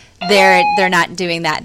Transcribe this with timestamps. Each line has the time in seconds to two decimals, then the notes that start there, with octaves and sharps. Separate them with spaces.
0.22 F5
0.29 B4
0.36 G#5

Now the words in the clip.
they're they're not doing that.